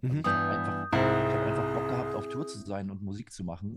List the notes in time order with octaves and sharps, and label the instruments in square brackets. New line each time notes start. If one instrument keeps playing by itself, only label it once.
[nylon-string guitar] G2 E3 B3 [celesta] D#6 G6
[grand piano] C2 G#2 [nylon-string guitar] C4 E4 [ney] G#4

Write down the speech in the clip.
Also Mhm. ich habe einfach, ich habe einfach Bock gehabt, auf Tour zu sein und Musik zu machen.